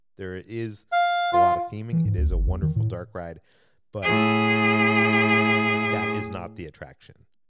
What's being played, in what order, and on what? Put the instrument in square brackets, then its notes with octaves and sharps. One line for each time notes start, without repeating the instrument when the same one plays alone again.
[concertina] F5
F4
[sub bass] E3
G#2
D2
G1
E2
D#3
A2
[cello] A2 G#4